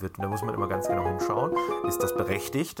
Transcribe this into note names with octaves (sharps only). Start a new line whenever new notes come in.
G5
G#5
G#4 B5
F4 C6
B4 G#5
D#5
F4 F5
B5
G#4 G#5
F4
B4
F4 C6
G#4 D6
F4 D#6
B4 D#6
F4 D#6
G#4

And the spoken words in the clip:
wird. Und da muss man immer ganz genau hinschauen, ist das berechtigt,